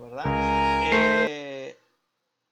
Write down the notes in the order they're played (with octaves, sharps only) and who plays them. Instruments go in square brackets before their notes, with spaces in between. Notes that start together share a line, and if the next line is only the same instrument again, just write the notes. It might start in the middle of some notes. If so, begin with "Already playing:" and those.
[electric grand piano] C#2 [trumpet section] A#4 G#5 A#5
[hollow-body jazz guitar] A3 [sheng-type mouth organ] C5 [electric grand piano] C7